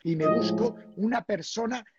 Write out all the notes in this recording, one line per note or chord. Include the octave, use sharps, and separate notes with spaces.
A2 F3 G#3 D#5